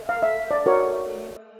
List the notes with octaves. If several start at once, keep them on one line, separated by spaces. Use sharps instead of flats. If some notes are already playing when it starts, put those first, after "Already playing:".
F5
E5
D5
F#4 A#4 C#5